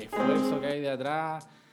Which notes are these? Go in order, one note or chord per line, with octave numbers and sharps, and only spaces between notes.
G#3 C4 G#4